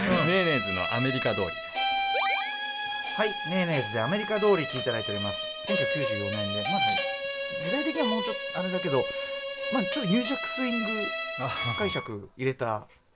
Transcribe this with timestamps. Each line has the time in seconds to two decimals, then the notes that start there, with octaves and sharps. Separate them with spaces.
0.12 E5
1.75 G5
2.41 G#5
3.06 G#5
3.71 G#5
4.37 E5
4.70 D#5
5.67 C#5
6.00 C#5
6.33 D#5
6.65 G5
6.97 C#5
7.63 C#5
7.96 B4
8.28 C#5
9.59 C#5
9.92 D#5
10.24 E5
11.56 C#6